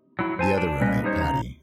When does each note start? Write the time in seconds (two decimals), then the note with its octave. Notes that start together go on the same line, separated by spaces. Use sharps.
0.19 F#3 E4
0.39 C5 G#5 A5
0.57 D4
0.81 A#2 G3 C#4 B4 D#5
1.03 G3 D#4 E4 C5 C#5
1.21 C#3 A#5